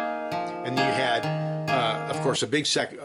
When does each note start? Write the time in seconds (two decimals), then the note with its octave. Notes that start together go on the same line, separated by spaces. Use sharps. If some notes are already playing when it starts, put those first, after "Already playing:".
Already playing: A#3 D#4 G#4
0.32 F3
0.77 A#3 D#4 G#4
1.23 D#3
1.68 A#3 G#4
2.14 D#3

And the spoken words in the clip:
And then you had, uh, of course, a big sec.